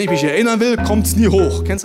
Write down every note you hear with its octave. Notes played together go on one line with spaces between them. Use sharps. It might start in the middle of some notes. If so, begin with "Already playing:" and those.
G#4 C#5 A5
E2 G3 C4 F5
G#4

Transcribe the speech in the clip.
ich mich erinnern will, kommt es nie hoch. Kennst